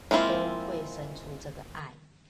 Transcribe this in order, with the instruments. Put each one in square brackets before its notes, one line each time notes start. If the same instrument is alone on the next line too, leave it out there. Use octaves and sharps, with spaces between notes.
[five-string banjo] G#3 A#3 C4 E4 F4